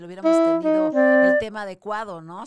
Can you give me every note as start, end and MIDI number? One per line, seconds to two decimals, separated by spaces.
0.25 0.57 64
0.64 0.88 63
0.94 1.31 60
0.94 1.39 74